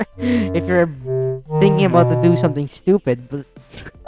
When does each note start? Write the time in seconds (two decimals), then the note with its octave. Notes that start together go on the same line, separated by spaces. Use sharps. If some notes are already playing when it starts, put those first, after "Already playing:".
0.15 F#2
1.03 C3
1.48 D#3
1.91 B2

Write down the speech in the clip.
if you're thinking Mhm. about to do something stupid, bl-